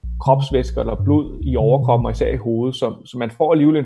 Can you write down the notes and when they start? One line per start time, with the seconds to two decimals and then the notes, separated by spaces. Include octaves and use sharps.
0.03 A#1
0.26 C#3
0.50 A#1
0.83 G1
0.99 G2
1.25 D1
1.41 D2
1.60 C#3
1.82 B2
2.01 G#1
2.24 B1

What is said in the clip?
kropsvæsker eller blod i overkroppen, og især i hovedet, så, så man får alligevel en